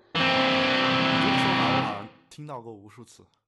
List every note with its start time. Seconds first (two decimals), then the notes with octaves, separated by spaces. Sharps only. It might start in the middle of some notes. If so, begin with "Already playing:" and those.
0.16 E3 C4